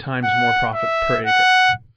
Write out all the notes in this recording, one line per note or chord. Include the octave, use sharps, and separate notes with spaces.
F#5
E5
F#5